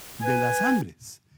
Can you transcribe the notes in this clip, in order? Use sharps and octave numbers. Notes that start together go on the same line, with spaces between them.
B4 G#5